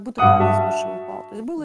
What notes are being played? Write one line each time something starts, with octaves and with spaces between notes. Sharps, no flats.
G2 F#3 F#5 D#6
F#4 E5 A5